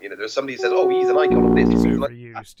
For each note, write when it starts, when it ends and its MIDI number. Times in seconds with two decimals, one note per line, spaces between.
0.60 1.65 66
1.31 2.00 34